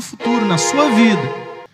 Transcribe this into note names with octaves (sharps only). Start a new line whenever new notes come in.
F4 G#4 A#4 B4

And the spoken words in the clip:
futuro, na sua vida,